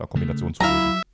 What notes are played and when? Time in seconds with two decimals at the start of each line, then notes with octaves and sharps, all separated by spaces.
0.15 C#3 A3
0.60 F#3 E4 E5 F5 A#5